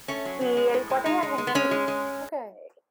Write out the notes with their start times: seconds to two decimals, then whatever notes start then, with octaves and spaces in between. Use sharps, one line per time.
0.08 A3 C#4
0.25 F#3
0.41 F#3
0.57 G#3
0.74 A2
0.90 G#3
1.05 G#3 D#4
1.23 G#3
1.38 G#3
1.47 B3
1.55 G#3 C#4
1.71 G#3
1.88 G#3